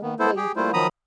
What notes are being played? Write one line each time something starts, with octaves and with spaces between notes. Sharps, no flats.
D#3 B3
B3 E4 A4 C5
G4 G#4 G5
G3 A3 E4 F4 C5
D#3 F3 F#3 A#5 B5 D#6